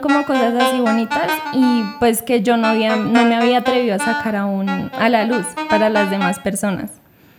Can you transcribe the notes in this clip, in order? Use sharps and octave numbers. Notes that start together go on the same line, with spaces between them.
C#4
C4
C4
C#4
D4
D#4
D4
D4
D4
B3
A#3
B3
C4
D4
C#4
C4
C#4
D4
D#4
D#4
D4
C#4